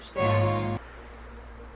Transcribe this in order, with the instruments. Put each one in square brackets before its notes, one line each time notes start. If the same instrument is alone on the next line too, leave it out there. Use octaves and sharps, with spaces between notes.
[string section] G#2 D#3 A#3 F4 [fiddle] C#5